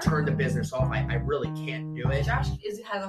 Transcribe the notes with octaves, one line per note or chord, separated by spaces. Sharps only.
G1 D#3 G3 A3
C2 C#3 E3
D#3
C2 G2 D3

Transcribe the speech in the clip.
to turn the business off I, I really can't do it Josh is has a